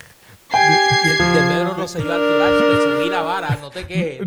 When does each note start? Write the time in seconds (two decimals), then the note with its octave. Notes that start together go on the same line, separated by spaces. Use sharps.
0.54 G4 G5 G#5 G#6 C7
1.20 F3
2.03 D4 A#4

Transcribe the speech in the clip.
de, de, de, Pedro Rosselló al Turach, te subí la vara, no te quejes.